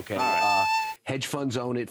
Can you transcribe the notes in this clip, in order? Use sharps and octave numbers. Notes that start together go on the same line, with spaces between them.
A5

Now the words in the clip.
Okay. All right. Uh, hedge funds own it.